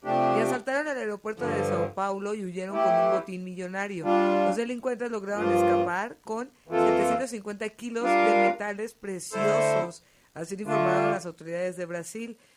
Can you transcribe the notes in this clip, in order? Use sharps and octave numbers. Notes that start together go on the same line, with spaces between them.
C3 F3 A3 D4 G4
G2 D3 F3
E3 A3 E4 G4
G3 D4 F4
G2 F3 A#3 F4
F2 E3 A#3 F4 A4
G3 D4 F4 A#4 F5
D3 A3 E4 A4 C5
D3 A3 D4 F4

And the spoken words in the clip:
Y asaltaron el aeropuerto de Sao Paulo y huyeron con un botín millonario. Los delincuentes lograron escapar con 750 kilos de metales preciosos, Así lo informaron las autoridades de Brasil,